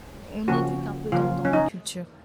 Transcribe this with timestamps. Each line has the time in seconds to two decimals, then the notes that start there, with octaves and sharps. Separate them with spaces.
0.48 C#3 F3 A#3 C#4 F#4
1.12 C#3 F3 A#3 C#4 F4
1.45 C#4
1.53 D#4